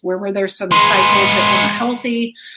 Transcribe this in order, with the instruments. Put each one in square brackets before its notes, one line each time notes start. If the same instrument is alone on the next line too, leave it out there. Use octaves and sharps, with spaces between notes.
[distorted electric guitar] G#3 B3 [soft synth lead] C6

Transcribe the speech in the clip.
Where were there some cycles that weren't healthy?